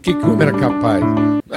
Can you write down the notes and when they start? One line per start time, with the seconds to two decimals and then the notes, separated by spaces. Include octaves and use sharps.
0.07 D4
0.23 A2
0.39 G3
0.54 D4
0.70 D4
0.86 D4
1.01 A2
1.17 D4